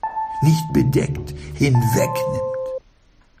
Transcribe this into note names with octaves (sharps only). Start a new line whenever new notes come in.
A5
C#2
D2
A5
C5